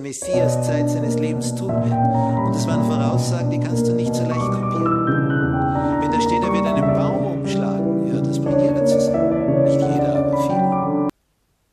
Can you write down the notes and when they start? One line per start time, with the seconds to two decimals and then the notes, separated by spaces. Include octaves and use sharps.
0.22 C#5
0.33 B2 D5
0.67 D4
1.01 A#3
1.35 B2
1.69 A#2 E5
1.92 G5
2.03 C#4
2.14 A#5
2.29 A#5
2.37 G3 B5
2.70 A#2
3.04 B2
3.39 D4
3.72 A#3
4.06 B2
4.31 C#6
4.40 G3 D6
4.63 D6
4.74 E3 D6
4.86 E6
5.07 C#3 G6
5.30 F#6
5.42 E2
5.53 G5
5.75 D4 A#5
5.92 A#5
6.09 A#3 A#5
6.26 A#5
6.43 G3 C#6
6.66 E5
6.77 C#3
6.83 E5
6.88 D5
7.10 C#3
7.44 G3
7.79 E3
8.12 C#3
8.46 D4 C#5
8.68 C#5
8.80 A#3
8.91 D5
9.08 D5
9.14 E3 E5
9.31 D5
9.48 C#3 C#5
9.65 D5
9.81 D3 F#5
9.99 D5
10.15 C#4 D5
10.33 B5
10.49 F#3 G5
10.72 D6
10.83 D3